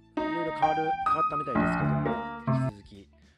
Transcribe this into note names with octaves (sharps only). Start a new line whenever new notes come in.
D#4
G5
D#6
A#1
D2
A#3
C3